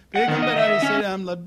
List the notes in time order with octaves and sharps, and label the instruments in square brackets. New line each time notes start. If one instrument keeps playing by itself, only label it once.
[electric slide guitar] F#5
D#3
D#5
E5
C#4